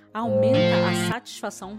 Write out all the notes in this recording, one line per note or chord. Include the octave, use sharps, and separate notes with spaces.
A2 C5
F3